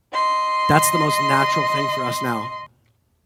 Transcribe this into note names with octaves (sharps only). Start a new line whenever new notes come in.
D#5 C6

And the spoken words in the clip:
That's the most natural thing for us now.